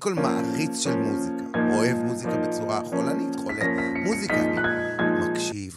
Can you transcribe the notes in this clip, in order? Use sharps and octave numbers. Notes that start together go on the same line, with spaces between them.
F3 A#3 C#4
F3 A#3 C#4
A#2 F3 A#3 D#4 G#6
A#2 F3 A#3 D#4
F3 A#3 C#4
B6
F3 A#3 C#4 A#6
B6
C#7
C#7
A#2 F3 G#3 D#4 B6
F#6
G#6
A#2 F3 G#3 D#4 G#6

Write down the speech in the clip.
כל מעריץ של מוזיקה. אוהב מוזיקה בצורה חולנית, חולה מוזיקה. אני מקשיב,